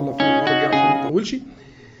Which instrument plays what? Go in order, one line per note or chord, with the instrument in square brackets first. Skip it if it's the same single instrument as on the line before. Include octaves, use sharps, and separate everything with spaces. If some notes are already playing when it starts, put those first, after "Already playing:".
Already playing: [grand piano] C#3
[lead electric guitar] C#4 [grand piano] D#4
[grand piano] D#4 [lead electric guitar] F#4
[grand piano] C#3 [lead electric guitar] G#4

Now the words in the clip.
الله في المرة الجاية عشان ما اطولش